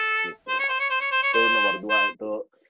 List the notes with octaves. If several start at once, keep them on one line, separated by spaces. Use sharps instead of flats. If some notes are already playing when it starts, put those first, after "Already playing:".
Already playing: A4
C5
C#5
C5
C#5
C5
C#5
C5
C#5
C5
C5